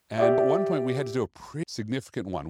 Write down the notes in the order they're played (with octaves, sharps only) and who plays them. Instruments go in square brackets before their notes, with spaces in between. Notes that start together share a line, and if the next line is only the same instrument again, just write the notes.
[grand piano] G4 D5 E5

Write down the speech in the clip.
And at one point, we had to do a pretty significant one.